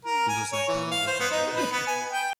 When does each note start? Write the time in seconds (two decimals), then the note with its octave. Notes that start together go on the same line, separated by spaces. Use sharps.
0.05 A#4
0.29 G#5
0.52 C#5
0.68 E3
0.91 F5
1.07 C5
1.20 B3
1.31 D#4
1.55 B4
1.72 B3
1.87 G#5
2.12 G5